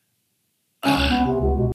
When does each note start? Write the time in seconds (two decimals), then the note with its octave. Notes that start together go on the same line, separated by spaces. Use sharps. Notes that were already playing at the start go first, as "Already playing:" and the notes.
0.86 C#4
0.98 C#2
1.10 B3
1.26 C3
1.40 C#2
1.58 B2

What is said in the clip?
Ah.